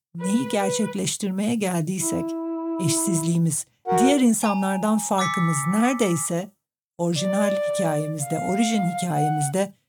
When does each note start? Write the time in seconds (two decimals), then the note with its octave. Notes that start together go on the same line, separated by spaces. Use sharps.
0.21 B4
0.61 B4
1.99 E4
3.88 F#4 A#4 F#5
4.43 G#5 A#5
5.18 D6 E6 A6 B6 C#7
7.17 D5
8.23 F5
9.14 F#5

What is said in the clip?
neyi gerçekleştirmeye geldiysek, eşsizliğimiz, diğer insanlardan farkımız neredeyse orijinal hikayemizde, orijin hikayemizde,